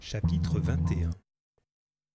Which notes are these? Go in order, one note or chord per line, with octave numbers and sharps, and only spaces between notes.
E2 D#3 F3
E2
D3 E3
E2
D3 E3
E2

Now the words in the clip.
Chapitre 21